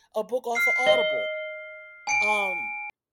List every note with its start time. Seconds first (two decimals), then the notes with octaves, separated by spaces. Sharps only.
0.55 F6 C7
0.86 D#5
2.07 G#5 C#7 D7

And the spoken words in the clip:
a book off of Audible. Um